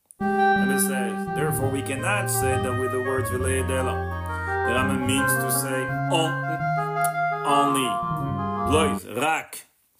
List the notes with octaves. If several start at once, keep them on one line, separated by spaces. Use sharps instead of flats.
G#3 G4
G5
G3 G4
G4
G4
G4
F3 G4
D#3
G4
A#2
G2
G#2 D#5
D#5
A#2 C5
G4
G4
F2
G2 D#5
G#2 D#5
D#5
C#5
G#2 C#5
G2
F2 C#5
D#4
G4
C#5
D#4
A#4
G4
C5
G#2
G2 C#4
C#4
G#2
C3 C5
A#3
C#4
C5
C#3 F5
C#4
C5
F5
D#3 F5
G#4
F5
F5
G#4
A#3
F4
A#3
F3 F4
D#3
C#3 F4
G2
G#4
A#3
F2
G2 G#3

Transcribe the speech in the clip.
And it says, therefore we cannot say that with the words Vilayadela. The Rambam means to say on, only, blois, rak,